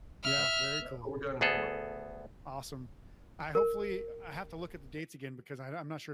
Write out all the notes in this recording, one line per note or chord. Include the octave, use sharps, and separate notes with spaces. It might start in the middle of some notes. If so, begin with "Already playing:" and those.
E5 F6
D2 B3 G#4 A4
A#4